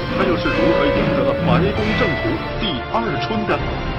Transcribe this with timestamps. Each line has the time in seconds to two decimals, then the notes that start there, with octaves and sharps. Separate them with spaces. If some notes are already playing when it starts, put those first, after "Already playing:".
Already playing: C5
0.09 A2 F#3 B3 D#4
0.45 C5
0.52 G2 D3 F3 B4 C#5
0.95 G2 D3 F3 G#3 C#4
1.38 G#2 E3 G3
1.77 G5
1.81 G#2 E3 G3 E5 F#5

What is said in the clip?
他又是如何赢得了白宫正途第二春的？